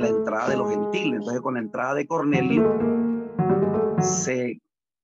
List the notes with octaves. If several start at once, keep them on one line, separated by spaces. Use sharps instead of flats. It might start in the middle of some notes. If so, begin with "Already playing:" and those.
A3
G#3
F#3
A#3
A3
G#3
A#3
F#3
G3
G#3
A3
F#3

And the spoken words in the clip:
la entrada de los gentiles. Entonces, con la entrada de Cornelio, se,